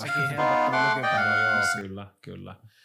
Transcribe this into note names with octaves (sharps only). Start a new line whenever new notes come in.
F5
B3 D#4 F4
A3 F#5 C6 D6
D5 D#5 G5
F5 F#5